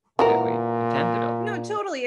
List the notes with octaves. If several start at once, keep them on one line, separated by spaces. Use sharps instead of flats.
A#2 E3 F#4 A#4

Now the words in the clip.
that we intend to build No, totally.